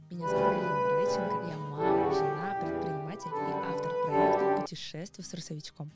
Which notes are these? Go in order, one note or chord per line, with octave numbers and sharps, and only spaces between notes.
D2 C#3 G3 B4
D2 C#3 G3
E2 C#3 E3 G3 A4
G4
F#4
G4
E2 C#3 E3 G3
B4
F#2 D3 G3 A4
B4
B4
F#2 D3 G3 A4
G4